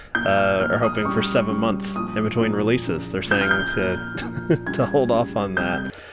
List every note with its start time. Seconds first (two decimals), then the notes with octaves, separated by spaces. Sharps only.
0.15 A#2 F3 G6
0.38 F6
0.60 A#2 F3 F6
0.83 D#6
1.05 C#3 G3 C#6
1.50 C#3 G3
1.96 A#2 F3 D#6
2.41 A#2 F3
2.86 C#3 F3
3.31 C#3 F3 G6
3.41 F6
3.51 G6
3.76 A#2 F3
4.21 A#2 F3
4.67 C#3 G3 G#6
5.12 C#3 G3
5.57 C3 G3 G6